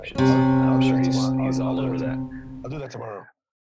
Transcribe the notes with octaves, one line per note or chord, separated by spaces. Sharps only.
C3 C#4